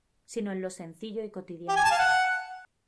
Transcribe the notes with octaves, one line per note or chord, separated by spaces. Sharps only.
G4
G#5
A5
F5
F#5